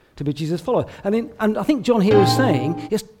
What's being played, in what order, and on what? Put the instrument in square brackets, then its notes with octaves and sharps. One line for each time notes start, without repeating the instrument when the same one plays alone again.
[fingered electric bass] A#2 [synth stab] A#3 G#4 C5 [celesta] D4 G5 [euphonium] D#4